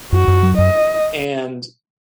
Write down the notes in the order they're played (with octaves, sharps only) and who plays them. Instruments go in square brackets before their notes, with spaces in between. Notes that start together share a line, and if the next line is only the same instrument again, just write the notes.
[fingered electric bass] F#2 [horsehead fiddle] F#4
[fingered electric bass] F#2
F#3
[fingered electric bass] F#2 [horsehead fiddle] D#5